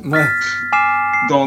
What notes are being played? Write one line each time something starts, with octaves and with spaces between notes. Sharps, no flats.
F6 A6 B6
G#5 D6 F6 C7 E7
C7